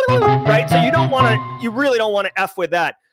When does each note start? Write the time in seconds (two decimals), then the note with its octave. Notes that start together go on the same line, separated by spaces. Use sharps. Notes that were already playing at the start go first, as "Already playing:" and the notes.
0.09 B2
0.22 G#4
0.27 C3
0.45 D3 E5
0.71 E3 F5
0.83 E5
0.96 C3
1.20 B2 C6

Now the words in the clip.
right? So you don't want to you really don't want to f with that.